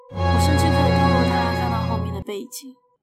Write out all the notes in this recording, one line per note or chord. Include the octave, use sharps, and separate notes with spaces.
F2 B2 C#5 G#5